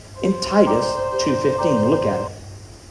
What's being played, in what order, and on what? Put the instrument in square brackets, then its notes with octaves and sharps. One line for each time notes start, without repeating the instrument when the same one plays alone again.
[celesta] G4 [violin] C5
[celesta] D5 G5 A#5 D6
G4
D5 G5 A#5 D6
G4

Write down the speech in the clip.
in Titus 2:15. Look at it.